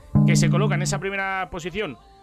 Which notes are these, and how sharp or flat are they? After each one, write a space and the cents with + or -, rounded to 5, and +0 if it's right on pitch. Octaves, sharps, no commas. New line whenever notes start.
D3 +0 G#3 -15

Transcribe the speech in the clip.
que se coloca en esa primera posición